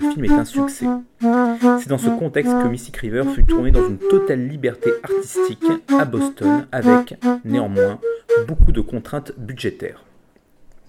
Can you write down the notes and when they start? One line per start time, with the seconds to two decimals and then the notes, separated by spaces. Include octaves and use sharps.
0.01 D4
0.28 D4
0.54 C#4
0.81 B3
1.21 A#3
1.34 B3
1.46 A#3
1.61 B3
2.01 A#3
2.42 B3
3.22 C#4
3.48 E4
3.75 F#4
4.02 G4
4.82 A#4
5.09 G4
5.35 F#4
5.62 E4
5.89 C#4
6.16 C#4
6.42 D4
6.83 B3
7.23 B3
7.49 C#4
7.76 B4
8.03 A#4
8.29 A#4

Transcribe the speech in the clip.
film est un succès. C'est dans ce contexte que Mystic River fut tourné dans une totale liberté artistique à Boston avec, néanmoins, beaucoup de contraintes budgétaires.